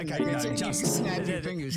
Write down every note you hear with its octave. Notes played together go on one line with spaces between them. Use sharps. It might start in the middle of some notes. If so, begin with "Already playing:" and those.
D4
E2 C#3 F3 A3